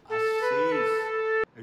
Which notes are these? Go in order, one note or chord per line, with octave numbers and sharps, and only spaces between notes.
A4
B4
A4
A4